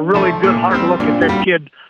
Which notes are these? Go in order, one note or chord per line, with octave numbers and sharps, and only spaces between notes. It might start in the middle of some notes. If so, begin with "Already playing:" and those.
Already playing: D4
F3 A3
A#2
G3 C4
A#2 D4 F4
G4
G3 D4 F4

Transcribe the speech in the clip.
really good hard look at that kid